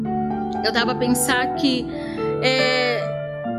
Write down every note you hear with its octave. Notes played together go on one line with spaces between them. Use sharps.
D2 F#4 F#5
D3 G4 G5
E1 G4 G5
D3 A4 A5
E1 B3 B4
E1 F#4 F#5
E3 E4 E5
B1
D4 D5
A2
B4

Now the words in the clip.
eu dava a pensar que é,